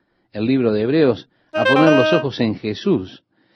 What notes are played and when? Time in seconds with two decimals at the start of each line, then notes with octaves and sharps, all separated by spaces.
1.54 D#4
1.65 C5
1.75 C4
1.86 D#4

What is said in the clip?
el libro de Hebreos a poner los ojos en Jesús,